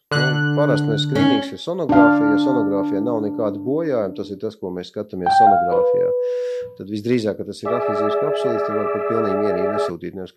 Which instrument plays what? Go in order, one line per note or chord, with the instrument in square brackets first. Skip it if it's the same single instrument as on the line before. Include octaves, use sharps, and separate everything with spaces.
[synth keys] D3 F#6
[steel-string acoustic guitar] C#4
[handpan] D4 F5
[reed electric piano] G5
F5
B4
[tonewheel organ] G#4 D5 E5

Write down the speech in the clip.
Nu, parasti mēs skrīnings ir sonogrāfija. Ja sonogrāfijā nav nekāda bojājuma, tas ir tas, ko mēs skatāmies sonogrāfijā. Tad visdrīzāk, ka tas ir adhēzijas kapsulīs, tad var pat pilnīgi mierīgi nesūtīt ne uz